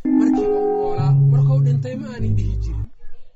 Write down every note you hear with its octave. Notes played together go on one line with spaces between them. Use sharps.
C4 D#4
G#4 F#5 G5
A2 C#3
A3
A1 G#2